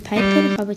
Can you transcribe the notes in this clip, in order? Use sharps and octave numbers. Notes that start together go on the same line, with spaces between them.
G3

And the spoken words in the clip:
Piper. Ich habe